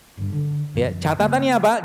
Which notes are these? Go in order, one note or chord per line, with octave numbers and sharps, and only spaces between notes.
G1 G2
D3
C2 F#2 F3
C#3 A#3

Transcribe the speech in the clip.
Ya, catatannya apa?